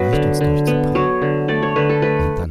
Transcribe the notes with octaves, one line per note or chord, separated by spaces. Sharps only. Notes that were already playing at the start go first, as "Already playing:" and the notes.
Already playing: F#3 B3 B4
D3
D3
B3
F#3 C#5
D3
A3 D5
C#5
D3 B4
A4
A3 B4